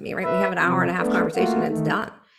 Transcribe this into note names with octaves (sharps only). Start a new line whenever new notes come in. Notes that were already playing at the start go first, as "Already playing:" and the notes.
B4 E5
C3 F3
A3 B3 D4
A3 A#3 F4 F#4
D#3 A3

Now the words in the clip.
me, right? We have an hour and a half conversation and it's done.